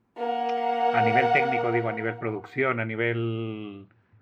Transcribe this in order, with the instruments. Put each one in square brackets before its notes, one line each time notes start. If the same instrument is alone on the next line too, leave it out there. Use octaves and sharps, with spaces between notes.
[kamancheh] A#3 F#5